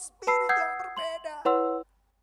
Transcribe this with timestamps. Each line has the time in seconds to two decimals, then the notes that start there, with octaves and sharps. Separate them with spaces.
0.27 B4 A5 B5 E6 C7
0.49 F#5 D#6 E6 G6 G#6 C7
0.97 C6 F#7
1.45 E4 B4 C#5 F#5 C6 E6